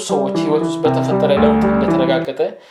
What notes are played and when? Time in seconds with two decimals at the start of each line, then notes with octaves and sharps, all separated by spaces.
0.09 G3
0.35 E3
0.61 E3
0.86 C3
1.11 G3
1.37 D2
1.62 G3
1.88 E3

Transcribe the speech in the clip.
ሰዎች ህይወት ውስጥ በተፈጠረ ለውጥ እንደተረጋገጠ